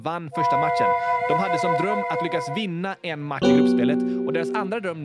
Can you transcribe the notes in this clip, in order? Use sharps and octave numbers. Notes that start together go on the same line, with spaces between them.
B4 F5
F#3 B3 G4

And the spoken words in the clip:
vann första matchen. De hade som dröm att lyckas vinna en match i gruppspelet och deras andra dröm